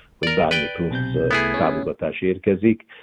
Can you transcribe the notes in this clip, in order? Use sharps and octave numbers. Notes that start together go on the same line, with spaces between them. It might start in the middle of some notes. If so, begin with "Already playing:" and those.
A#4 D5
B4 D5 G5
B1 C3 G6
C2 A3 B3 E4 G#4 E5
C#4